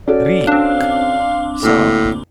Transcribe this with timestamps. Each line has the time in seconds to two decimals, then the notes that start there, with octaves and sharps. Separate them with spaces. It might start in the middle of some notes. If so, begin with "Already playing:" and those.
0.08 C#4 F#4 A4 D5
0.47 C4 D4 F5
1.63 D2 A2 A#3